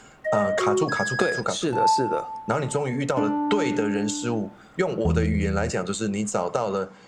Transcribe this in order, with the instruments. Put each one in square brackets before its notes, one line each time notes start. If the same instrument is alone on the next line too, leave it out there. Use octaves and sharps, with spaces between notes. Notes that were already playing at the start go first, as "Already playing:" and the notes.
[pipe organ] D#5
F#4
G#6
[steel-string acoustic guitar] A5
D4
[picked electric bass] E2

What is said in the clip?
啊卡住卡住卡住卡住，是的，是的。然后你终于遇到了对的人事物，用我的语言来讲，就是你找到了